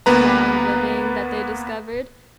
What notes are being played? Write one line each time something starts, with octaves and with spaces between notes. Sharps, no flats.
D2 A#3 B3 B4 A#5